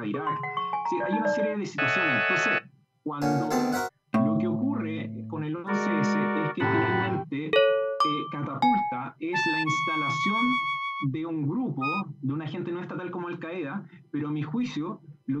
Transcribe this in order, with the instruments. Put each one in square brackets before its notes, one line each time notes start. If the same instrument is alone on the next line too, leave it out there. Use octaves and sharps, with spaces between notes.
[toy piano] G#4
C6
F#5
C#6
G#5
A#5
D5
D#4
D5
D5
[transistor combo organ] A4 C#5 D#5 E5 F#5 G#5
[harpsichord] A#2 D3 C#4
D2 B2 D#3 C4 C5 A5
F#4 A#4 C5 E5 F#5
[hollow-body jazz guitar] A2
[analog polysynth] G#3 [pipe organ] F#4 A#4 D5
[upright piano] F#2 A2 C3 [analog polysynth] G4 G5 [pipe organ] F#5 A5 B5
[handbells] A4 C#5
D6
G#5
[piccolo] A5
C#6
D#6